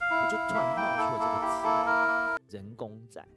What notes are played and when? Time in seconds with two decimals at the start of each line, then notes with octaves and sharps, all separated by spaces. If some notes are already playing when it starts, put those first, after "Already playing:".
Already playing: F5
0.11 E4
0.33 E4
0.54 A#3 E5
0.76 E4 G5
0.98 E4 A4
1.19 A#3 A4
1.42 E4 G4
1.64 A#3 A4
1.86 E4 A#4
2.08 A#3